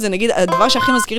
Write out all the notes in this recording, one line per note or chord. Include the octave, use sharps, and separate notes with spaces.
E4 C5
C6 F#6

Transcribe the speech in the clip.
זה, נגיד, הדבר שהכי מזכיר